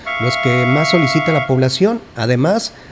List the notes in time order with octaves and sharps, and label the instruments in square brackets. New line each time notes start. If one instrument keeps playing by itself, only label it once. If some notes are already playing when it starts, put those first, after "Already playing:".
[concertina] E5 F5 C#6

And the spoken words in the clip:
los que más solicita la población. Además,